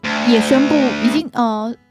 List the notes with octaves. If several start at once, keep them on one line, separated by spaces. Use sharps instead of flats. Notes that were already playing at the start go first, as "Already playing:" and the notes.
D2